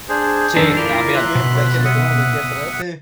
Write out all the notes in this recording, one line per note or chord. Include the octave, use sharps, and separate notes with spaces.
D4 G#4 C5
F2 D#3 D4 A4 A#4
E4 F4 A#4 D5
E5 C6 F#6
B2
E5 F#5 D#6